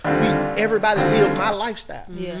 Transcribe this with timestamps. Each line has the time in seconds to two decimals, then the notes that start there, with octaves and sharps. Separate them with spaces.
0.05 D#2 D3 G3 C4 F4
0.96 D#2 D3 G3 C4 F4